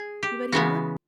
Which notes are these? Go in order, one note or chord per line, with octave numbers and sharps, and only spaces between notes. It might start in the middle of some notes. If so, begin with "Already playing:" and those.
Already playing: G#4
G4
C#3 E3 G#3 B3 F#4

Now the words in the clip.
இவர் யார்?